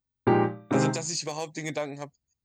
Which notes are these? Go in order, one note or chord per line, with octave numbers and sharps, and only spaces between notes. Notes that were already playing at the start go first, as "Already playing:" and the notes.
A#2 F3 G#3 D#4 G4
C3 D#3 G#3 C4 G4